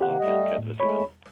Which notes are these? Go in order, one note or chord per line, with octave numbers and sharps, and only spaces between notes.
C3 D#3 A#3 G4 F#5
G3 A3 D#5
A2
G#3 A3 C#5 B5